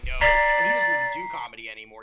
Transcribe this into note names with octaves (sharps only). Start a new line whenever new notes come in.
D5 A#5 B6 C7